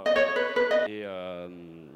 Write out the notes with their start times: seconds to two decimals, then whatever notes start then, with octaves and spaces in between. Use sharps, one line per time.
0.06 D#5
0.16 C#5
0.36 B4
0.56 B4
0.71 D#5